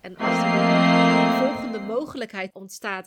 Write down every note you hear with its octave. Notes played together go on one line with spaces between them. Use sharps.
F3 A3 A#3 C4 D#5 C7